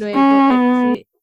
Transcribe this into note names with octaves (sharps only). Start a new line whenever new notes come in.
C#4
B3